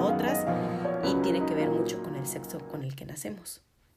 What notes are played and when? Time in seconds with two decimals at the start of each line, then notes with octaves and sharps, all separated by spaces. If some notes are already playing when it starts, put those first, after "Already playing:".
Already playing: F#2 D#3 G#3 B3 F#5
0.10 F5
0.28 D#5
0.47 B1 A#2 F3 B3 F5
0.85 C#5
1.03 C#2 C#3 F#3 C#4 B4
1.22 A#4
1.41 D#4
1.60 A#2 F#3 A#3 F4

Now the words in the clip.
otras y tiene que ver mucho con el sexo con el que nacemos.